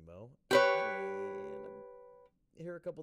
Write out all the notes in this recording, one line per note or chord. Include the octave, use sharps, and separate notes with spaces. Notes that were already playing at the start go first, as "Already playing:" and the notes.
G4 B4 C#5